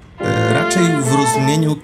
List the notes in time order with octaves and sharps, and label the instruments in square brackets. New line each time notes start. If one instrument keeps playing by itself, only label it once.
[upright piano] G3 [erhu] F4
[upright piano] A3
A3
[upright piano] A3 [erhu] A4
[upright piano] A3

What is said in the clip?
e, raczej w rozumieniu